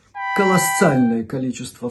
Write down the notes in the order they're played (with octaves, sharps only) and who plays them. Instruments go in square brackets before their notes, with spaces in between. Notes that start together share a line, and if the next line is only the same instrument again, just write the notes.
[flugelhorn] G5 [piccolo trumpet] B5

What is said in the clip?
колоссальное количество